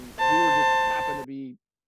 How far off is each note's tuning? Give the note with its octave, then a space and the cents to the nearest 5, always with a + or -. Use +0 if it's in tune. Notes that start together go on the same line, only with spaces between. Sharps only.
C5 +0 A5 +20